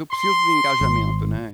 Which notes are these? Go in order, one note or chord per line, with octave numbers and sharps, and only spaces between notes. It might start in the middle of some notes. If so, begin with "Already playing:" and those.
C6
G#1